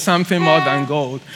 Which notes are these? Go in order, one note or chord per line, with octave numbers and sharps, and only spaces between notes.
F#4